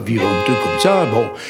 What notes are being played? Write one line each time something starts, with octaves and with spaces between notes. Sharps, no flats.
G#4 C5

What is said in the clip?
vivre un truc comme ça. Bon,